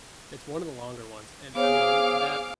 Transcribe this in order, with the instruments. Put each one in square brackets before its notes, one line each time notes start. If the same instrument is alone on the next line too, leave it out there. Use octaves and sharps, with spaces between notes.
[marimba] B3 C5 C#5 [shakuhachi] G#4 [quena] F5 [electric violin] D6 F6